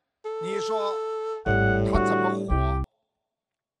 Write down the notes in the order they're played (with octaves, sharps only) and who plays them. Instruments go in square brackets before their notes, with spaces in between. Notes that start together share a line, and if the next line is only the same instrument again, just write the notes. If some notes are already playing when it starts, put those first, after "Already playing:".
[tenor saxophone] A4
[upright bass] G#1 [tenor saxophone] A2 [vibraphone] G3 G4 D5 [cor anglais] F#5
[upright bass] D4 [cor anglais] F#4
[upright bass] C2 E4 [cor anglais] G4